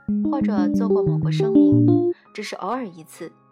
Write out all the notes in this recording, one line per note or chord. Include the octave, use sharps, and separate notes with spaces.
G#3
D#4
G#3
D4
G3
G4
D#3
D#3
G4
D4
A#2
F4